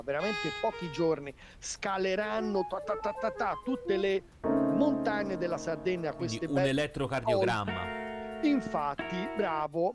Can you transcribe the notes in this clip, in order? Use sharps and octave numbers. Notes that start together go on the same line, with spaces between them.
G#4
A#4
A4
F#4
G#5
D5
A4
A5
C5
G#4
C6
B4
F4
C#3 A3 C4 C#4 D#4 A#4
A3 F#4 A#4 F5
E4 F#4 A#4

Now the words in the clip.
veramente pochi giorni. Scaleranno ta, ta, ta, ta, ta, tutte le montagne della Sardegna. Quindi Queste un belle- elettrocardiogramma. Infatti, bravo,